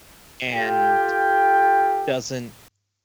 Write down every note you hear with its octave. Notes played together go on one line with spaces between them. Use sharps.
F4 G4 A4 G5